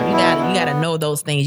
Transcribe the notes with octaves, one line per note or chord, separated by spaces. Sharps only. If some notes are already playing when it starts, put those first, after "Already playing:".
Already playing: E2 B2
E4
B3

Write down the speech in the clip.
Right. You got you got to know those things.